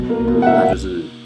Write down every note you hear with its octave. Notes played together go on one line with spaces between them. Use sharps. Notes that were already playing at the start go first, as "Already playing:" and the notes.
Already playing: B2
A#3
B2
F#5
A#3 E5